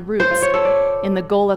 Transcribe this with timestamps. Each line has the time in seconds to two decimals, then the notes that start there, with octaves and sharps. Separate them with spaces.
0.20 C5
0.31 F4
0.42 C#5
0.54 A4
0.65 D5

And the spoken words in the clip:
roots in the Gullah